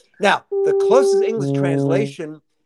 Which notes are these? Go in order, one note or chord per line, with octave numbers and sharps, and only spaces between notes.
G4
C#3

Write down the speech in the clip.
now, the closest English translation